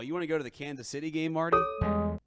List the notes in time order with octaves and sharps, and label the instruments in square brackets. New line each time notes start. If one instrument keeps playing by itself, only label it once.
[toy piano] A4 C#5 [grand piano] D#6
[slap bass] E2 G3 [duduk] G#3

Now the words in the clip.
you want to go to the Kansas City game, Marty?